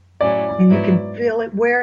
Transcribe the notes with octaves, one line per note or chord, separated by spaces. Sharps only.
A2 F#3 C#4 E4 D5
G#2 F#3 B3 E4